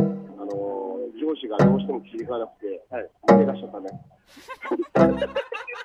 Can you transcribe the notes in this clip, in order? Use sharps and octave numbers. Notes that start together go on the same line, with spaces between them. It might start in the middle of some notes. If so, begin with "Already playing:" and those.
Already playing: D#3 G3 B3 E4
C#2 B2 G3
A#2 G3 A#3 C#4
C2 C3 E3